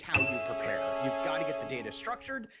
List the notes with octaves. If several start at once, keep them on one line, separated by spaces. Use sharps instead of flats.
C#4 G#4 A4 E5 E7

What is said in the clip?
how you prepare. You've got to get the data structured